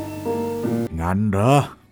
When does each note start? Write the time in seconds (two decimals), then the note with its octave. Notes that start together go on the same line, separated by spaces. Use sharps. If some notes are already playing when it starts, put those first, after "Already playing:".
Already playing: D#4
0.25 A#3
0.63 A#2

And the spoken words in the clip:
งั้นเหรอ